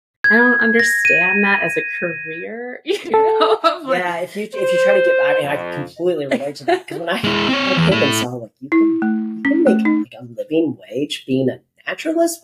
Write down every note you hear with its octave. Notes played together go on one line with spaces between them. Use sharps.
G#6
A#6
D#7
A4
C5
F2
G#3 E4
C4 C#5
E2
A3 E4
E4
A3
C#4
A3
D#4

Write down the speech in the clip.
I don't understand that as a career. You know? like, yeah, if you if you try to get, I mean, I completely relate to that because when I I came and saw like you can you can make like a living wage being a naturalist.